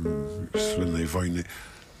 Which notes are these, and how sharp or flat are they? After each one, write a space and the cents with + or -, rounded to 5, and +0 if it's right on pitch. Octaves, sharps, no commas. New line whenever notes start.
G#3 +25
G#3 +45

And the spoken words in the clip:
słynnej wojny